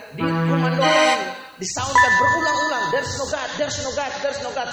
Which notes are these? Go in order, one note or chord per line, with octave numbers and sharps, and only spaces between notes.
E3
D#4 D#5 G5 C6 F#6 B6
B5 A6